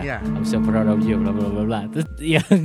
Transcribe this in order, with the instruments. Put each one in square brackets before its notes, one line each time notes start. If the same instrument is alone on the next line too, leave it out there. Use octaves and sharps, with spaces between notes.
[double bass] D#3 A3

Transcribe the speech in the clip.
Ya. I'm so proud of you bla bla bla bla. Terus yang